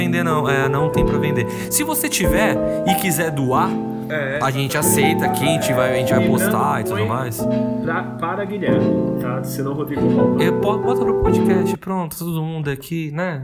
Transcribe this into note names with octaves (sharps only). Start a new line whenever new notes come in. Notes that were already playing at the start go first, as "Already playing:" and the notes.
Already playing: B2 A3
A4
G4
A4
B4
A2 F#3 A3 B4
D#3 A3 C5
D#5
G5
C3 E3 A3
A2 F#3 A3 A5
G5
F#5
E5
D#5
C5
C5
A2 F#3 A3 E5
B2 A3 D#5
C3 D#3 F#3 A3 C5
B2 F#3 A3 A4
B4
A4
G4
G4
G4
A2 F#3 A3 A4
G4